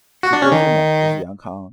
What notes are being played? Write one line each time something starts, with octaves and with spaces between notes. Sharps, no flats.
F#4
D4
C#4
D#3